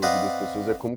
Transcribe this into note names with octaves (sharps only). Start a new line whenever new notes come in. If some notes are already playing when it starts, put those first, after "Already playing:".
C4 B4 D5 D#5 F5 F#5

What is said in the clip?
ouvir das pessoas é como